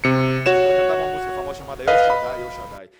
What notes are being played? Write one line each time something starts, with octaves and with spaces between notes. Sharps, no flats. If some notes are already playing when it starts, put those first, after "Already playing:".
C3 C#7
F#4 C#5 E7
B4 D#5 F5
B5